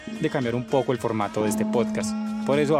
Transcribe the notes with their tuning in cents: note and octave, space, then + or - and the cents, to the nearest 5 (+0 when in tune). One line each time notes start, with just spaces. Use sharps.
A3 +5
A3 -40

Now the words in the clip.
de cambiar un poco el formato de este podcast. Por eso,